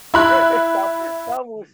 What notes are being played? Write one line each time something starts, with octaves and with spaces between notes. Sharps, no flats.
E4 B5 F#6